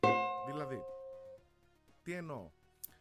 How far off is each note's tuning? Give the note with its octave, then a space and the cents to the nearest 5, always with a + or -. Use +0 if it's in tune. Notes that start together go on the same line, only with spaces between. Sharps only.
C5 +30 F#5 -30